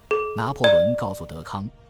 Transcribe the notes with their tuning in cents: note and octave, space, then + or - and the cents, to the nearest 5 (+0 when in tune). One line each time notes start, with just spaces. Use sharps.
G#4 +45
D5 +20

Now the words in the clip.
拿破仑告诉德康，